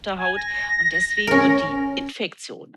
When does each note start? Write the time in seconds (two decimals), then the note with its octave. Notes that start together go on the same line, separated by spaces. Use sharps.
0.18 G#5
0.37 A#6
1.27 C#4 A#4